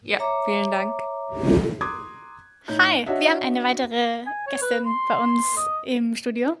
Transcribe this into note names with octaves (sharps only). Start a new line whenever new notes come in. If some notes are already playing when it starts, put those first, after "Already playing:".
C#5 E5 A#5 D6
A#5 C6 D6 D#6 F#6 G#6
A2 D#4 C#5 G6
D4 F#4 C#5 D#5 E5
G#5
C#5
B4
C6
D#5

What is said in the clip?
Ja, vielen Dank. Hi, wir haben eine weitere Gästin bei uns im Studio.